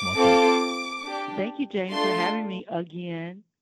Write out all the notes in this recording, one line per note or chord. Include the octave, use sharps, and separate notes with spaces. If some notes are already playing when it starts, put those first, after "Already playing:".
Already playing: D6
C4 F4 A4
D4 G4
A3 D4 F4 A4 C6